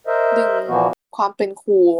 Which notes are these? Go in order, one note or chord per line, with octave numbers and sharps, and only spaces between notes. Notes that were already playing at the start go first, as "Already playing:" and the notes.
A#4 C5 D#5 E5
A#2 E3 F3 A#3 B3 F#4